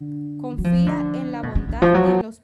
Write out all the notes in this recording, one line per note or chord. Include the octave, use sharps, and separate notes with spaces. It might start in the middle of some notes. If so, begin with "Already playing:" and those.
Already playing: D3
F#3
F3
D3
B2
C#3
D3
F3
F#3